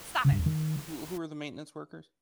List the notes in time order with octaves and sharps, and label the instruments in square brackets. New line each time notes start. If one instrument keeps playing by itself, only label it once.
[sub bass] C#3
G2
F2
D#3